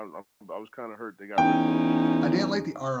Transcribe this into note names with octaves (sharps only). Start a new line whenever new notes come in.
E2 C#4 D#4 G5